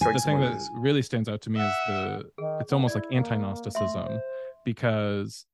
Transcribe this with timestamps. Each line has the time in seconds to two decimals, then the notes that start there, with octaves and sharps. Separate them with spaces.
0.01 G#5
1.57 E5 F#5
2.38 D#3 G#4
2.69 B3
2.87 E4 D5
3.13 A#3
3.75 A3 E5 C6
4.05 C5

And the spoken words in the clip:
the thing that really stands out to me is the it's almost like anti-gnosticism because